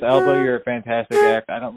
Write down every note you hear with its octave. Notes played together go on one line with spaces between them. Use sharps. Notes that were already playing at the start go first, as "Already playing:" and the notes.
F#4
G#4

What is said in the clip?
Elba. You're a fantastic actor. I don't